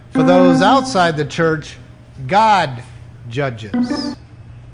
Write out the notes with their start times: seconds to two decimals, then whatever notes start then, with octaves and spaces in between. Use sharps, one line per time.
0.15 C4
3.74 B3
3.90 D4